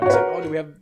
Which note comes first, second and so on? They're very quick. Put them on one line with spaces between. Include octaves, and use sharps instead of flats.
F#4 C#5 B4 A#4